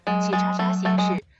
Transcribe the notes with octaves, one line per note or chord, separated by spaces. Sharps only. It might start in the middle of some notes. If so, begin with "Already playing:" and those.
F#3 G#3
F#3 G#3
F#3 A3
F#3 A3
G#3